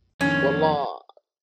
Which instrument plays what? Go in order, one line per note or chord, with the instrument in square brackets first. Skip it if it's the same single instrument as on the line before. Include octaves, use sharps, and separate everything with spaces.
[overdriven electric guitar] F2 D#3 [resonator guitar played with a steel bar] C#4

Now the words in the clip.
والله